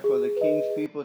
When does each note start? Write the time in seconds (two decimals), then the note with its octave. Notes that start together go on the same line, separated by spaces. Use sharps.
0.04 G#4
0.36 B4 D#5
0.70 G#4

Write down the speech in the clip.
for the king's people